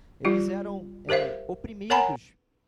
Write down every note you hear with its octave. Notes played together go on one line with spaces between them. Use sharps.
G3 F4 G4
G4 A#4 C5 E5 F5
A#4 C#5 F#5 G#5 A#5 B5